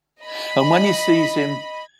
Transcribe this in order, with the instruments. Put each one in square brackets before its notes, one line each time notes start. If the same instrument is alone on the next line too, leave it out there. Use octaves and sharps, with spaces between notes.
[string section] D#5 B5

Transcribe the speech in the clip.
And when he sees him